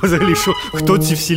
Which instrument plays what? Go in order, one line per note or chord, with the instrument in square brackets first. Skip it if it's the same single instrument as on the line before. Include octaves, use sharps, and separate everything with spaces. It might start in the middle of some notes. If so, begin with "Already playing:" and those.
[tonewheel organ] G#4
B5
D#3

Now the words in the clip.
взагалі, що, хто ці всі